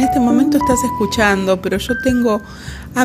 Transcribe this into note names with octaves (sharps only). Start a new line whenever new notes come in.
F#5
D4
B5
G6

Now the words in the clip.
este momento estás escuchando, pero yo tengo a